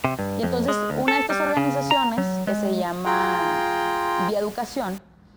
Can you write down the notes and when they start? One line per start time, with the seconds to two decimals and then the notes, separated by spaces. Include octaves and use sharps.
0.04 C3
0.19 G2
0.43 F2
0.68 G#3
0.90 D2
1.08 A4
1.30 G3
1.57 C#3
1.91 A#5
2.18 F#3
2.47 G#3
3.06 F4 G#4 G5 A#5 C6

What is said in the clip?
Y entonces una de estas organizaciones, que se llama Vía Educación,